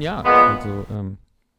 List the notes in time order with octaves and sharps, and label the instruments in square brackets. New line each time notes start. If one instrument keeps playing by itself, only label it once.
[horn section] A#2 F3 G#3 B3